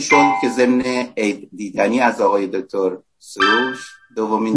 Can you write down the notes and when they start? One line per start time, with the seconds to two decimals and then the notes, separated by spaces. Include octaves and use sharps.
0.10 G5 A5 B5 C6 C7 D7
3.40 D6 E6 G6 A6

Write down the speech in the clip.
شد که ضمن عید دیدنی از آقای دکتر سروش دومین